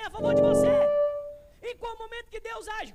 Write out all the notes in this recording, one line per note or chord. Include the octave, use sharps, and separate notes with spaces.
F2 C3 D#3 G#3 D5